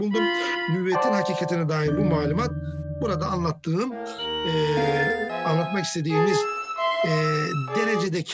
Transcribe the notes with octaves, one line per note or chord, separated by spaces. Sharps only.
F4 B5
C5 D5 F#5 G5 A5
E2 D3 D#3 D5 G6
A2 A#3
D#2 A#4 F#7
B3 G#4 F5
A6
F3 E5 G#5
G#4 A5
E6
E5 C6
E6
G#4 D5